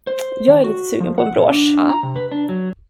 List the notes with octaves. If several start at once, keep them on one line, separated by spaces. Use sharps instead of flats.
C5
D#3
F#4
F3
F#5
A#2
D4
A#5
C3
B4
D4
F#3